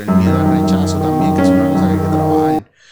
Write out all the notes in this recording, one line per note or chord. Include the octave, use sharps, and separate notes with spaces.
F#2
D#3
F#2
F#2
D#3
D#3
F#2
F#2 C#4
D#3
F#2
D#3
D#3
D#3